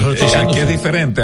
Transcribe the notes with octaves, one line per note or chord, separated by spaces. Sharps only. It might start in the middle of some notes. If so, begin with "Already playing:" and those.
A#2 G#3 A3